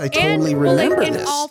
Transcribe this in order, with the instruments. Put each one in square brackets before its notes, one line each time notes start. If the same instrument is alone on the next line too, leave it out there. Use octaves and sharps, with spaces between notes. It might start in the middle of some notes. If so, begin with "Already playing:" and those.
Already playing: [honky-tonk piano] D#5 E5
[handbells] G#4 [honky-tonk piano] D#5
[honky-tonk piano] C#5
[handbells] G#4 [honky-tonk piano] C5
[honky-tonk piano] A4
[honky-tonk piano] F#4 [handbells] C5
[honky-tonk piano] F#4
[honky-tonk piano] G#4 [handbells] D#5
[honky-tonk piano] A4